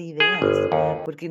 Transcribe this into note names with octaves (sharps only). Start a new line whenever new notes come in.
G#4
G1
D#2